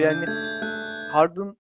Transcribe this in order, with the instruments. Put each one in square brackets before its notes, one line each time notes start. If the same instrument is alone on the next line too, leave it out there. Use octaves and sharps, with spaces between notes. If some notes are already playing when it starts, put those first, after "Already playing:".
Already playing: [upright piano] C#3 D4
[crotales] G6
[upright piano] A3 [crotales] G#6
[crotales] G6
[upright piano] A3 [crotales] F#6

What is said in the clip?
Yani Harden